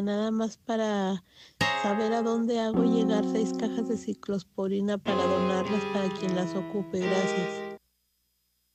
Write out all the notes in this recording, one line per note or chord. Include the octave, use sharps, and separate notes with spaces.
G#4 C5 C#5 E5 A#5
F#3 C4
F#2 C4 G#4
G3 G#4
E3
G#3 G4 A#4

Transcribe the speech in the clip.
Nada más para saber a dónde hago llegar seis cajas de ciclosporina para donarlas para quien las ocupe. Gracias.